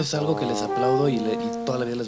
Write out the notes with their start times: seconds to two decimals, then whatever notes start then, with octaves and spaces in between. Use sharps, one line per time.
0.13 G#2
0.68 G4
1.03 A#3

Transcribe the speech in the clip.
es algo que les aplaudo y, le- y toda la vida les